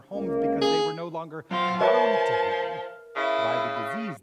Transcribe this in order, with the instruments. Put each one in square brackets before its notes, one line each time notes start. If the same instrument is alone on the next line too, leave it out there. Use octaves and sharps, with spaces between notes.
[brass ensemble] C#2 A#3
[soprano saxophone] G#4
[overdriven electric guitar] F#3 C6 [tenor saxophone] C4 [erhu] F4
[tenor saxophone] F3 [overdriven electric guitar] A#4 [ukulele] B4 C#5 E5 [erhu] A5
[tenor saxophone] C#3 [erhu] E4